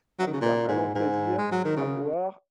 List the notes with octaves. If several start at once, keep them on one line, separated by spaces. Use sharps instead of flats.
F#3
D#3
C#3
A#2
G#2
G#2
G#3
F#3
D#3
C#3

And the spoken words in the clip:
à me faire vraiment plaisir, à boire.